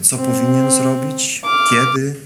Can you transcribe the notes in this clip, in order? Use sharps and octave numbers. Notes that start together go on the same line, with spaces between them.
C4
D6 F6